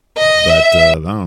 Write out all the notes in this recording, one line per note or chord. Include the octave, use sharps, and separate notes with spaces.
D#5
E5